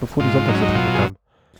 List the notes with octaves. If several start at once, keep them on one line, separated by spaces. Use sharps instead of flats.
G#2 F4
F#3 D#4
C#4
D#4
B2 F4
G#4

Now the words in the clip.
bevor die Sonntagsetappe kam.